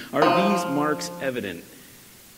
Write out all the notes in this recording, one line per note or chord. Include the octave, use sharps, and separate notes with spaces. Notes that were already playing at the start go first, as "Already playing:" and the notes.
F3